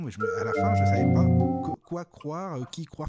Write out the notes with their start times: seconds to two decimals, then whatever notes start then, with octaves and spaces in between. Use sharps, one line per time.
0.21 A4 A#4
0.56 G2 G3 F5
0.98 F#2 B2 F3 B3
1.41 C4